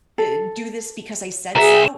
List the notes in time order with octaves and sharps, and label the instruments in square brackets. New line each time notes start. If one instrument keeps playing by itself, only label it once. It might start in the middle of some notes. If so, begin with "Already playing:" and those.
[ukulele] A4
[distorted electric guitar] C2 E5 [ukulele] F#4 B4 A#5 [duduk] G#4